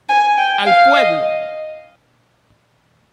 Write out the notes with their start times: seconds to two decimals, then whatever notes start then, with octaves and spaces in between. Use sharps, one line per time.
0.09 G#5
0.37 G5
0.67 F5
0.96 D#5